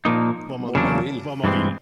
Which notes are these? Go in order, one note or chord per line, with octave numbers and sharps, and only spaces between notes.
A#2 F3 A#3 D#4
E2 C#3 F#3 A#3 D4
G2 E3 G#3 C4